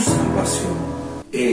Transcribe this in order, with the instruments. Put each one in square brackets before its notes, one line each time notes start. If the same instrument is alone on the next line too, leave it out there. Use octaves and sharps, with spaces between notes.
[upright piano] E1 E2 C#3 E3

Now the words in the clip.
salvación he